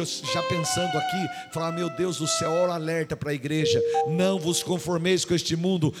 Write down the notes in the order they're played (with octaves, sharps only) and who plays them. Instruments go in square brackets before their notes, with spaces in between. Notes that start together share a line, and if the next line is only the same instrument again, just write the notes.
[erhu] C5
F#5
E5
E5
[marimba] A#4
G5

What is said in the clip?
eu já pensando aqui, falar, meu Deus do céu, olha o alerta para a igreja. Não vos conformeis com este mundo,